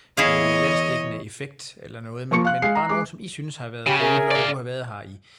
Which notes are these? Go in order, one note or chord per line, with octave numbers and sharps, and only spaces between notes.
E2 E4 G#4 C#5 D#5 F5
F3 A#3 C#6 C#7
F5 F#6
G#3 F5 C7
A#5
G#3 D6
C#3 G4 B5
G#4 A#4 E5
D5 F5